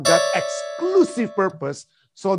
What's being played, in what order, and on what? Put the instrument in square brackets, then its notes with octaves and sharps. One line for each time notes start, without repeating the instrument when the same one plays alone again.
[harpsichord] C#5 D5 E5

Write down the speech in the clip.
God exclusive purpose so